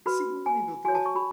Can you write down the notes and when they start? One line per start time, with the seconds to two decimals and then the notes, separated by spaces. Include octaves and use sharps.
0.06 F#4 B4 B5
0.46 G#5
0.85 F#4 C#5 G#5
0.95 A5
1.06 C#6
1.16 B5